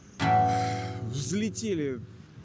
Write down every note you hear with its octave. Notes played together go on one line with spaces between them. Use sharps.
F#2 A2 E3 B5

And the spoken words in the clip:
взлетели